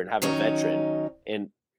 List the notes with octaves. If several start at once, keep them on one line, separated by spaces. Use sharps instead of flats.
D#3 F#3 C#4 D#4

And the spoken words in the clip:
and have a veteran. And